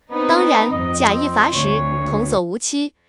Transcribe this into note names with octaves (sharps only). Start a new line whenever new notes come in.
B3 C4 D#4
F2 D#5
C4
D2 C#5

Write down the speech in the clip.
当然，假意伐食，童叟无欺。